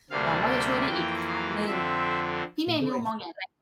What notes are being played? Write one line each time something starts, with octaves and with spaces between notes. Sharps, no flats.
D2 C3 G3 A#3 D4 F5
G5
F2 E3 A#3 G5
F5
F2 D3 F3 C4 E5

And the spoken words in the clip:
หวังว่าจะช่วยได้อีกทางหนึ่งพี่เมย์มีมุมมองอย่างไร